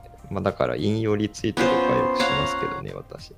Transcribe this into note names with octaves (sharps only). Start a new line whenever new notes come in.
B3 C#4 F4 C5
C#5 F5 F#5 A#5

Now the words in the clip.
まあだから引用リツイートとかはよくしますけどね、私。